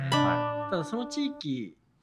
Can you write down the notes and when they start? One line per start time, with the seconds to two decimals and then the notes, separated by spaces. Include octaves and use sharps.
0.12 D4 B5